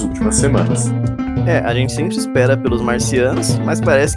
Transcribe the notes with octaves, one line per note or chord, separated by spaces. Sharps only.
C4
A3
A#2
A3
A#2
C4
C4
C4
A#2
C4
A#2
A#2
A3
C4
A#2
C4
A3
A3
A2
A2
C4
A2
A3
A2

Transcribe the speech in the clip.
últimas semanas. É, a gente sempre espera pelos marcianos, mas parece